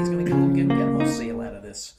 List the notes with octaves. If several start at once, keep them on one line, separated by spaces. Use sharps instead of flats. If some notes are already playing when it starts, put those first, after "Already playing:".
Already playing: F3
C#3
A#3
D#4